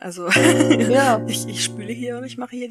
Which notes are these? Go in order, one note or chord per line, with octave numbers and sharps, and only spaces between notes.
A#2 D4 F#4 C5